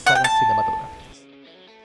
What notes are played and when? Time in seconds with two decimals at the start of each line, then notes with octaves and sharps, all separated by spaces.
0.07 F#5
0.15 G5
0.24 A5